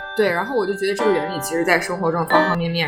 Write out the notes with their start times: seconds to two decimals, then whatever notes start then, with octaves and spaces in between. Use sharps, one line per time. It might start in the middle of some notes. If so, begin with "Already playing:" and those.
Already playing: D4 G4 G6
0.99 G3 D4 G4
2.30 C4 D#4 G4 A6